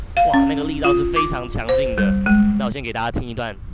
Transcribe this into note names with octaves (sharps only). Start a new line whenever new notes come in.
F5
C#4
F4
D6
C5
G3
G#3